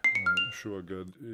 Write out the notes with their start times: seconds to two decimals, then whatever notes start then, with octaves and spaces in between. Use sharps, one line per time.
0.04 C7
0.15 C#7
0.26 F6
0.37 F7